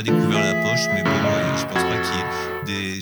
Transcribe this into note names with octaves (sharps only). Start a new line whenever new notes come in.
D3 E3 A3 F4 A4
G#4 E5
F#2 A2 C#3
D#5
F2 F#4 A4 G#6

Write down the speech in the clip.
découvert la poche, mais bon, je pense pas qu'il y ait des